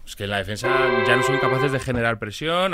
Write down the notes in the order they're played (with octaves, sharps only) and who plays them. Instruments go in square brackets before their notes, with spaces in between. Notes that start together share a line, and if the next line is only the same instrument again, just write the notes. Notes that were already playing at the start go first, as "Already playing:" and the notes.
[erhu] E4 [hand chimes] F#4 C#5 [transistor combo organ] G4 C6 [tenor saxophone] C5